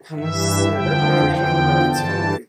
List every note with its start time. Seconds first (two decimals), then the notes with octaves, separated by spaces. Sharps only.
0.15 G2 E3 E5
0.74 F2 D3 F3 G5
1.33 E2 D3 F3 G5
1.90 G2 E3 A5